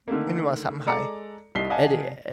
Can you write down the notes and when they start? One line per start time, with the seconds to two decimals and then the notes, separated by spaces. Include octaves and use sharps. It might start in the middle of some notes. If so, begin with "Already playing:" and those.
0.08 D3 D#3 A3 A#3
0.86 G#3 A4 D5 A#5 D6 C#7
1.55 C2 G3 D#4 B6 C7 G7
1.70 D5 D#5 F5 F#5 G#5 A5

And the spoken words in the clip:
rimelig meget samme hej. Er det, Mm.